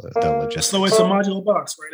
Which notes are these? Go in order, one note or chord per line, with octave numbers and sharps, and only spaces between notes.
A#3
A3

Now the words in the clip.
the logistics? So it's a modular box, right?